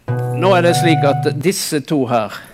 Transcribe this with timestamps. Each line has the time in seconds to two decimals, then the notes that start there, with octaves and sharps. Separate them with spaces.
0.08 B2
0.68 D3 F#5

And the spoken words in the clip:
nå er det slik at disse to her